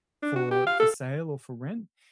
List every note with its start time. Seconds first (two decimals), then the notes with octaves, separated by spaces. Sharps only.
0.22 D4
0.36 F#4
0.51 G4
0.66 F5
0.80 A4